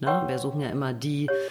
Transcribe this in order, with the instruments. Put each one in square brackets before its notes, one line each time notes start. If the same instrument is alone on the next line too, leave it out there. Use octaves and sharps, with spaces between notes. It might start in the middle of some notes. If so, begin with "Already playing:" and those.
[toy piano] B4 C#5 F#5 G5 C6 C#6
G4 C#5